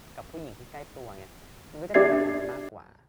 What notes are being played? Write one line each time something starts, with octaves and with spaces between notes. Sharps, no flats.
D4 G4 D5 E5 G#6 C7